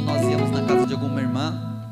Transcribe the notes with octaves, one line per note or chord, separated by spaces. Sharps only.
E4
F#4
G#4
F#4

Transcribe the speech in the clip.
nós íamos na casa de alguma irmã.